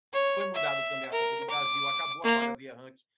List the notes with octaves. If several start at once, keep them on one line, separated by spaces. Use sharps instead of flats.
C#5
E5
A#4
D6
A#3